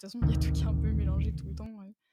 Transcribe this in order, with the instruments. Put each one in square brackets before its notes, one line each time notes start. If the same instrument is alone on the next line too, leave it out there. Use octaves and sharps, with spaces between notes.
[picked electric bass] A1 D2 C3 D#3